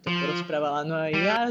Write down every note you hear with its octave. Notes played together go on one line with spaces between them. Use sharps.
F3
G3